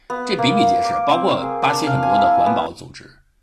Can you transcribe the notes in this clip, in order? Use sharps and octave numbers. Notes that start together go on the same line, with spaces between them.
B3
A#3
D6
C4
G#4
D4
F5
G#5
E4
B3